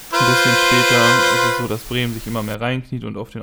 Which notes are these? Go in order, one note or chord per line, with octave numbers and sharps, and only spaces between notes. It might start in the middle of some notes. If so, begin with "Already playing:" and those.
F4 B4 C5